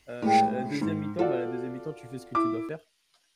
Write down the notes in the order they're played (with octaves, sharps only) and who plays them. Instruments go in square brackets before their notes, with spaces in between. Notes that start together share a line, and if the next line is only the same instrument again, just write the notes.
[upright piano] A2 G#3 [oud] G4
[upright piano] G#2
[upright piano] F4 F#4 D5 [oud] A4
[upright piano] E4 D6